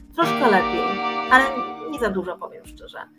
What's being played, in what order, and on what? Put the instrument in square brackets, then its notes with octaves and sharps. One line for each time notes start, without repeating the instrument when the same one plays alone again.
[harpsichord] D#2 [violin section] A#3 F#5 [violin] G4 D5 [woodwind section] D6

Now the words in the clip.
troszkę lepiej, ale nie za dużo, powiem szczerze.